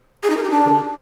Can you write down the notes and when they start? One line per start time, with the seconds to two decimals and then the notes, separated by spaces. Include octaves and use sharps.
0.23 G#4
0.30 D#4
0.37 A#4
0.43 G4
0.50 D4